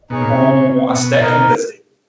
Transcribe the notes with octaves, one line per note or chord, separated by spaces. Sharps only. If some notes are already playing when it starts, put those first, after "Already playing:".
B2 D#4 G#4 C#5
A#2
B2
C#3
B2
B2 D#4 A#4 D#5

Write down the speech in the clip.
com as técnicas dele.